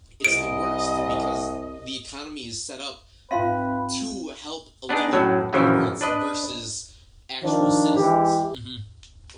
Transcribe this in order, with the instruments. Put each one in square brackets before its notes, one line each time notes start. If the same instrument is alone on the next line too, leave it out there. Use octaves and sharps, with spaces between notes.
[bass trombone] C2 [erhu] D#5 [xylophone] D7
[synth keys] G#2 F4 G5 [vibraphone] C4 [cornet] B4 [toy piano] E5 F5 C6
[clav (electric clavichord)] B3 D4 D#4 G#4
F#2 A2 F#3
A#1 F#2 A#2 C#3 E3 F3
D4 B4 D#5
[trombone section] D#3 F3 D4
E3 G#3 G4